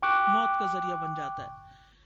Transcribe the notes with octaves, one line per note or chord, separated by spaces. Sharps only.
G5 C#6 D6 F#6